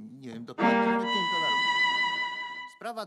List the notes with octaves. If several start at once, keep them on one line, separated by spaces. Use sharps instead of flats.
G3 A#3
B5